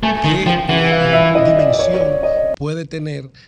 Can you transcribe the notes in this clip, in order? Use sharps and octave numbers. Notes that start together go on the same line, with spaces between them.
A3 G#5
D#3
F3 G5
E3 F#5
F5
E5
D#5
D5
D5
C#5
C#5
D5
D#5